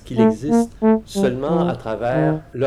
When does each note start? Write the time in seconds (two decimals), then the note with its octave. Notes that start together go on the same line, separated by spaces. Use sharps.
0.18 A3
0.50 A#3
0.83 A3
1.16 G3
1.48 F3
2.13 D#3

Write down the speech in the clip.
qu'il existe seulement à travers le